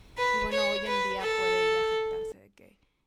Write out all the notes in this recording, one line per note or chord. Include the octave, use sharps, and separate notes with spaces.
B4
C#5
B4
A4